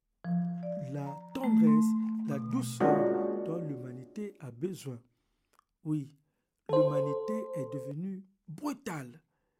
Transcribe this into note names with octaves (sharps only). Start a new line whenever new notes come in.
F3
D5
A#5
A3
C6
B2
G#3 A#3 C#4 D4 F4 F#4
A4 C5